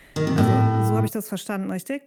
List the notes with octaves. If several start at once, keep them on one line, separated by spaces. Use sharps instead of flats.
D#3
C3
A2